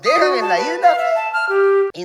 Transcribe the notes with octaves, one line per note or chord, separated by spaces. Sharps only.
D#6
F#4
A5
B4
F5
E5
A5
F6
G4